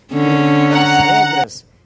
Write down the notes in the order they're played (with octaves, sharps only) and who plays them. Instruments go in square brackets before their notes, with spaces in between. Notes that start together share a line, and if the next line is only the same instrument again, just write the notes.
[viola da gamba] D3 C#4
[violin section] F#5 A#5